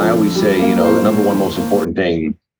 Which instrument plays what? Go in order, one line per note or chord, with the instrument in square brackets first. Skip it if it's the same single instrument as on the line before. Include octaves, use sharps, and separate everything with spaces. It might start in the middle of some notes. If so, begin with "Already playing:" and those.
Already playing: [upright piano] F2 D3 F3 A4
F2
G3
A#3
A#4
A2 C5
A2
D#3
A#3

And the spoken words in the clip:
I always say, you know, the number one most important thing